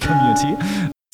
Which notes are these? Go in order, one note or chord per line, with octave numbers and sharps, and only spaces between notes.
D3 C#4 F#4